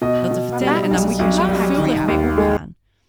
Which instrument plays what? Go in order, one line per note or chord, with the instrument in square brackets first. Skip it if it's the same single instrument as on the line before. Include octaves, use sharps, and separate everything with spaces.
[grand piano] B2 D#5
B2
G3
B1
B1
G3
D#3
D#2
G#3